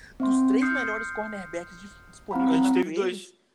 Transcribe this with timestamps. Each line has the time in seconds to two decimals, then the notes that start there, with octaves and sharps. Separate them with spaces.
0.20 C4 E5 C6
0.61 C6 D#6 F6 G6 C7 C#7
2.31 C4 E4 F5 F#5 A#5 B5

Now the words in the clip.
dos três melhores cornerbacks disponíveis na teve dois.